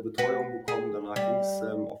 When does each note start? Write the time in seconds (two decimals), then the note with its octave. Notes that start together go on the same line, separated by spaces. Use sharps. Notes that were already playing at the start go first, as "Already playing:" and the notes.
0.18 F#4 B4
0.68 G#4
1.16 G3